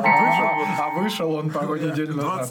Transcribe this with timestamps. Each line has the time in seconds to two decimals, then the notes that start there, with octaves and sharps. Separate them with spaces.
0.04 G5 A5 A#5 C6 B6 C#7